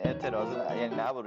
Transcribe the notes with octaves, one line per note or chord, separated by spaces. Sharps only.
D#2 E3 D#4 C#5
C2 F2 F#4 G5
A2 F3 F4 A#4
F#4 B4 C#5 E5
E3 A#3 B3 A#4
D#3 G#3 D4 E4 F#4 G4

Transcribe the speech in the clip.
اعتراض. یعنی نبود